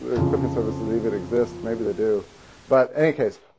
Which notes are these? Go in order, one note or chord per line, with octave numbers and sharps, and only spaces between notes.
F2 C#3 F3